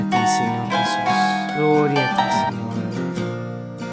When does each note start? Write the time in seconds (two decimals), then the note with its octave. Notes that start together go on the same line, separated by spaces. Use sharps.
0.12 F#4 A5 A#5
0.70 E4 C5 F5 G#5
1.06 F#4 F5 G#5
1.49 F#5
1.96 D5 G5 A5
2.18 E4 G5 A#5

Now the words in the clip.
a ti, Señor Jesús. Gloria a ti, Señor.